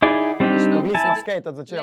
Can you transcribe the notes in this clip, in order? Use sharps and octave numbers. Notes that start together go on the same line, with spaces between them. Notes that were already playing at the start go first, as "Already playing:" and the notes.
D#4 E4 G#4 D5
G3 C4 D4 D#4 G4
E4 G#5 A5